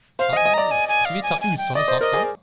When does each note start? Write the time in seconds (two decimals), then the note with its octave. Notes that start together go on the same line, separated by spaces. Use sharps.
0.19 C5 F5
0.33 D#5
0.37 G#5
0.46 D#5
0.54 D5 A#5
0.71 G#5
0.89 G#5
1.05 F5
1.23 G#5
1.41 G#5
1.57 G5
1.75 D5 D#5
1.88 C5
2.01 A#4 D#5
2.14 G#4